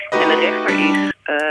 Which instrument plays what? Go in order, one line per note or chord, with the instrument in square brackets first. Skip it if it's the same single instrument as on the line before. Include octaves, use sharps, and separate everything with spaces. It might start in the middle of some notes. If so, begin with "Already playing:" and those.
[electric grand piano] A3 D#4 F#4 G4 B4 D#5
G3 D4 B6